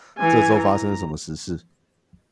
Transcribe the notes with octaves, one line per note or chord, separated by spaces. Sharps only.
E3 G#5
A#5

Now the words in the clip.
这周发生什么时事。